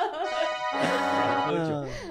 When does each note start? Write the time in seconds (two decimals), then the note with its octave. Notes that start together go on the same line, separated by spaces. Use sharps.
0.23 D#5 F#5 B5
0.72 G2 C#4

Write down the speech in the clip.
聊喝酒，